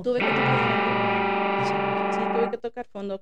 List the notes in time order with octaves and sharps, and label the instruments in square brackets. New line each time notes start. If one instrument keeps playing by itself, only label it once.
[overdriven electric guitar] G3 A3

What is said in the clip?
o Tuve sea, que tocar fondo. Como dicen. o sea, Sí, tuve que tocar fondo.